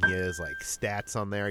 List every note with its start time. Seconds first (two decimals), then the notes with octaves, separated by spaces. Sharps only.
0.03 G6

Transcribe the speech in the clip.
He has like stats on there.